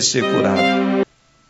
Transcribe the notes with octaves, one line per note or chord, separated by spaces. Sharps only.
G3 C4 D#5
F5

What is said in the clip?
ser curado.